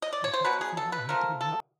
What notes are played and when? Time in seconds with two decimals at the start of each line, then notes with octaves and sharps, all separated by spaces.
0.02 D#5
0.13 D5
0.24 C#5
0.34 C5
0.45 B2 F#3 B4
0.61 G#4
0.77 A4
0.92 B4
1.09 F3 A3 C4 A#4
1.41 A4